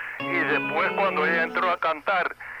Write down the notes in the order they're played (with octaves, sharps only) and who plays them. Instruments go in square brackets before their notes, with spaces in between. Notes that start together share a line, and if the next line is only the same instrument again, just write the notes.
[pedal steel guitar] C#3 C#5
G#3
B4
G#3
F#3 A4
F#3
B3
B3